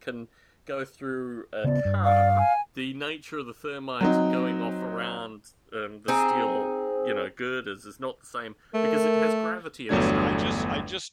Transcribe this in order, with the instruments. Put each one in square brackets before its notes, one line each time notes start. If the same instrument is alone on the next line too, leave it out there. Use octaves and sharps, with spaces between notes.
[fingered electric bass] C#3 B3 [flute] D5
[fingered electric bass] G2
[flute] D5 [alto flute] F5
[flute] G#5
[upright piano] F#3 C4 D#4
[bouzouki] C4 D#4 G#4
[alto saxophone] A3 [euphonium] A#4
[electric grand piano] G1 E2 F#3 A3 D4 G#6